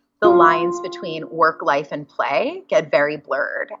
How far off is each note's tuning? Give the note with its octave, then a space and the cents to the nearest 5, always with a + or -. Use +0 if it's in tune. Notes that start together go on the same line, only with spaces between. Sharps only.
F4 +0